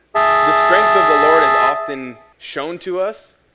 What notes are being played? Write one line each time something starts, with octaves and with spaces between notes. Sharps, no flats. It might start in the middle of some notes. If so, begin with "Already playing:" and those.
G#4 E5 A5